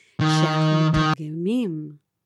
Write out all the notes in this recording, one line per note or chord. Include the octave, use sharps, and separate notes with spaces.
D#3
D#3